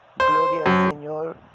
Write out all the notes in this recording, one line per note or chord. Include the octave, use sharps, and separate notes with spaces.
C5
F#2